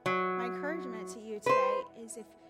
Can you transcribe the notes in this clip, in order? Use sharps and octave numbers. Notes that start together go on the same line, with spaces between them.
F#3
B4 C5